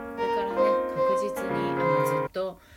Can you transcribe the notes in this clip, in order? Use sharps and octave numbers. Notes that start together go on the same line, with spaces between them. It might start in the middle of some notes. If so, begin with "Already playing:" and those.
Already playing: A#3 C#4
A#4
F4
C4 D#4 C5
C5
A#3 C#4
C#3 F3
C#3 C5
D#3